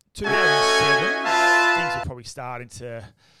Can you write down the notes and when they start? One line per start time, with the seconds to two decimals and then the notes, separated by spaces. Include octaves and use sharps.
0.25 A3 C#4 F#4 D#5 G#5
1.24 F4 B4 E5 A5